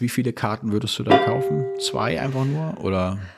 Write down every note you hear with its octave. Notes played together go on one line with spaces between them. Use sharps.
G4 F5